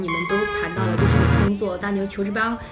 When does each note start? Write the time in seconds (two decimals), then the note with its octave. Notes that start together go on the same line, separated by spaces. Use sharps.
0.08 C6 C#6
0.29 G#4
0.77 A2
0.98 E2 A#2 C#3